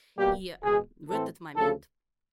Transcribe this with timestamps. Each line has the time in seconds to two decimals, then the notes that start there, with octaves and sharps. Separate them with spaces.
0.17 B2 G3 A#3 G4
0.63 E2 B2 G#3 G#4
1.09 A2 E3 A3 C4 A4
1.55 D2 C#3 F3 A4